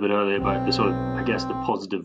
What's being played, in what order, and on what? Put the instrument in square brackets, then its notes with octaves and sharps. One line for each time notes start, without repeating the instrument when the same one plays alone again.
[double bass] B1 [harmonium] C4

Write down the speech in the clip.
bit earlier about the sort of, I guess, the positive